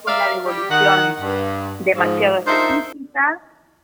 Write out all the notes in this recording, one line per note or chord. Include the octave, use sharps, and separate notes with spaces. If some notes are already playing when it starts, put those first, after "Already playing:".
A#4 D5 E5 F5
G3 G4
D#3 F#5
G2
G#2 F3
D4 D#4 F4 A#4 C5 E5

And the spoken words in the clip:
una devolución demasiado específica.